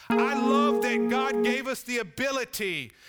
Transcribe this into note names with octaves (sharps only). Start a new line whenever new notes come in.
A#3 G#4